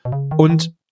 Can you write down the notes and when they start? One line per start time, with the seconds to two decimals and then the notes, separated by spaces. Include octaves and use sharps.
0.05 B2
0.12 C#3
0.31 D#3
0.49 D#3
0.59 E3